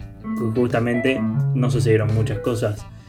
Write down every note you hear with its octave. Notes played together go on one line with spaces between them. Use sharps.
A3
E2
E5
A2
C#3
C#2
B4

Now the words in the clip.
Justamente no sucedieron muchas cosas.